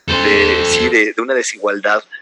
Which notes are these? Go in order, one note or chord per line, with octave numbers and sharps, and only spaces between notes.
A4 C5